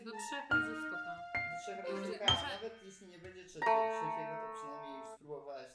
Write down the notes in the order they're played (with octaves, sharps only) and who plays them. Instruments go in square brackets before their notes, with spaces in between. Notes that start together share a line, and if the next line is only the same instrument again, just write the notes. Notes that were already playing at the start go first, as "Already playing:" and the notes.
[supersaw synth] A5 A#5
[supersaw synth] D#4 [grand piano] F6
[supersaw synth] F5
[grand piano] C7
[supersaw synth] G3 C5
[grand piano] G7
[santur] A3 A#5